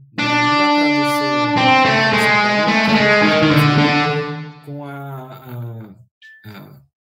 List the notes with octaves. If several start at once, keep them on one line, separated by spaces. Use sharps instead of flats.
D4
C4
A3
G#3
A3
A3
G#3
D#3
D#3
D3
D3